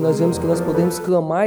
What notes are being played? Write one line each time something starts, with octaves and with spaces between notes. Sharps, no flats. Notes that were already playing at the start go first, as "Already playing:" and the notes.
Already playing: C3 A#4 C5
G#3
E2
F3
F3 A4 B4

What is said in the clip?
nós vemos que nós podemos clamar